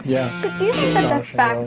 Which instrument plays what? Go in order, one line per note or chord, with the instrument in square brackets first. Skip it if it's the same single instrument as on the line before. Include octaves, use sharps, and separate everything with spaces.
[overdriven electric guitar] F3
[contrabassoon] B1 [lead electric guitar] E3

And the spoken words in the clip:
Yeah. So do you think It's that the fact really.